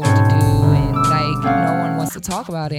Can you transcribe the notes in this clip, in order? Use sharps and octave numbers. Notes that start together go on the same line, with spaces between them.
G#2 B2 C4 C#4 C#5 A5
G1
D6 E6
A3 C4 C#4 F5 F#5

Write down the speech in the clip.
what to do, and like no one wants to talk about it.